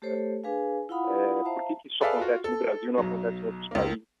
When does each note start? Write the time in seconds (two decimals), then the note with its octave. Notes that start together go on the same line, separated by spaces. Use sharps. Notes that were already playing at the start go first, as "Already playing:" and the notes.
0.02 A3 G4 A4 C5 C#5
0.44 D4 G#4 B4 F5 G#5
0.89 E4 F4 F5 F#5 B5 D#6
1.45 C5 E5 F5 A5 A#5
2.01 G#4 A4 B4 D5 E5 F5
2.20 F4 F#4
2.44 A4
2.98 B1 F#3
3.71 C#2 A#3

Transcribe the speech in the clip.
Né? É, por que, que isso acontece no Brasil não acontece em outros países